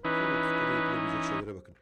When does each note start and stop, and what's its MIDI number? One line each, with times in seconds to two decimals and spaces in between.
0.05 1.40 52
0.05 1.40 61
0.05 1.40 63
0.05 0.95 71